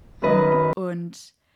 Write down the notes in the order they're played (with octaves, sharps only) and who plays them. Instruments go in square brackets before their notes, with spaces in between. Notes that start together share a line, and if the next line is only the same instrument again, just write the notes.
[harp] F#2 D#3 F#3 B4 D#5